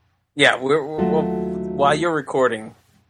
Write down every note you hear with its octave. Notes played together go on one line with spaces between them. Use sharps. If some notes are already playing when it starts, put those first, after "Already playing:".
D#2 F#3 A3 F4 F#4 A4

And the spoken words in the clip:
Yeah, we're, we're, well, while you're recording,